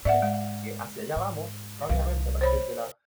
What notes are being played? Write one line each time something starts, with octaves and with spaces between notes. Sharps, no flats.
G#2 D5 E5 F#5
G#3
G#2
C2 G3 F5
C5 C#5 B5